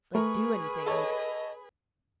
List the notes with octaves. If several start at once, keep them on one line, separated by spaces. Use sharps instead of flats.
A3 G#4 A#4 B4 B5 C#6
A4 C#5 D#5